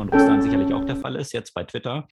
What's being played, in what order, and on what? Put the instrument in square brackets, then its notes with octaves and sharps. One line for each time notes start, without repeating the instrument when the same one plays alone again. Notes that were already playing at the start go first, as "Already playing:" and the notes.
[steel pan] C#4 A4 G5